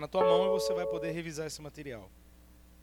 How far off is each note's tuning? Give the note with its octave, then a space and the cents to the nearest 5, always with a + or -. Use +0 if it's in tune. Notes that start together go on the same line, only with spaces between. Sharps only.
A4 +0 C#5 +0